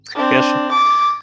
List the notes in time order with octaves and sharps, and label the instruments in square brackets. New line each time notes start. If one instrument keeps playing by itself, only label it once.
[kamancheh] C4 D4
D6